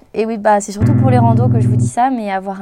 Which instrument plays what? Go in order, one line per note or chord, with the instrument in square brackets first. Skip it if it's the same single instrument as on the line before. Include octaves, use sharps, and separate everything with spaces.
[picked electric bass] G#2 B2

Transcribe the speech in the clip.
Et oui, bah c'est surtout pour les randos que je vous dis ça, mais avoir